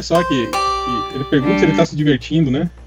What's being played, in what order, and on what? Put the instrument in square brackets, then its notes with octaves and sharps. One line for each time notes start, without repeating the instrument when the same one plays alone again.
[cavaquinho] C5
G4 D5
[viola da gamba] G3 D4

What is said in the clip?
Só que, que ele pergunta se ele tá se divertindo, né?